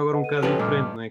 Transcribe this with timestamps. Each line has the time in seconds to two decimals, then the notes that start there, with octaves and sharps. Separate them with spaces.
0.11 B4 D#5 F#5
0.24 A4 D#7
0.43 G#1 F3 C#4 G4 B4 G5 G#5
0.59 G2 A#2 D#5 D6 F6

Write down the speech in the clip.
agora um bocado diferente, não é?